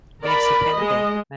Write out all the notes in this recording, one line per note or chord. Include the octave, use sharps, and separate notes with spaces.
A#4 D5 B5
G#3 D#5